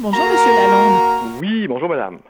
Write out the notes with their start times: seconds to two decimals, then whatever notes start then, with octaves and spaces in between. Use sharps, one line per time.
0.13 A#3 F#4 A#4 A#5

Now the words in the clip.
Bonjour, Monsieur Lalonde. Oui, bonjour, madame.